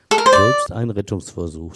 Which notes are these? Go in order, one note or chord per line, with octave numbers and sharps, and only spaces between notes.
A4
A#4
C5
D5